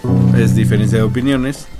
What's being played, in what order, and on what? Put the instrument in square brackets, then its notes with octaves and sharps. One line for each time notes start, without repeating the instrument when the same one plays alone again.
[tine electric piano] F#2 B2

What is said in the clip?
es diferencia de opiniones.